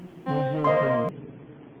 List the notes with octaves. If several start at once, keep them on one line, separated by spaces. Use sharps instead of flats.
C4
A#3 C5 D#5 C6